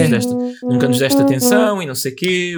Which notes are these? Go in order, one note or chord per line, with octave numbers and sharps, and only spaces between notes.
B3
B3
C#4
B3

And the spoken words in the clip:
nos deste, nunca nos deste atenção e não sei o quê.